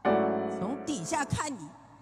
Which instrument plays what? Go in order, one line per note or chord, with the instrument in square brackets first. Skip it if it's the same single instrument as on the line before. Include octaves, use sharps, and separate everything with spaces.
[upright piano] G#2 F#3 A3 C#4 E4 D5 F#5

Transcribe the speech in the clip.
从底下看你，